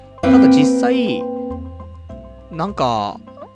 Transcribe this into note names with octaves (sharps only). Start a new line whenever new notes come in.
A#3 C4 B4 F5 G5